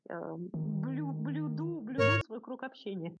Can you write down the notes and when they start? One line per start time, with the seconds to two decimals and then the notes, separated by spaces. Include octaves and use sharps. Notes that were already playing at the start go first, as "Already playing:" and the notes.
0.54 D#3
1.98 G#2 A#4 C#5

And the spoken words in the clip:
Я блю, блюду, блюду свой круг общения.